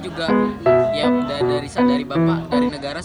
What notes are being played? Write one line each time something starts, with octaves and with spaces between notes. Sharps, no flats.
G#3 B3
B2 E5
B3
B2
B3
E3
B3